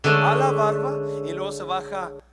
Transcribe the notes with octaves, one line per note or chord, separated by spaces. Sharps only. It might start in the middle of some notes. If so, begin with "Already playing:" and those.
D3 G#3 A3 C#4 D4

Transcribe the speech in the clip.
a la barba y luego se baja